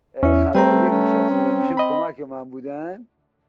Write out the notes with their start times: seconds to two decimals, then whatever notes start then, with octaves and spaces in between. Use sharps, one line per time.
0.23 E2 C#4 E4 E5
0.55 G3 A3 C4 B4 G5 A#5
0.90 C#4
1.30 C4
1.77 D#5 B5